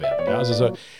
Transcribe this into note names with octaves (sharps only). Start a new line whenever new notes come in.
E5
D5
C#5
A#2 B4
D5
F#3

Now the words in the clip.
werden. Ja? Also, so,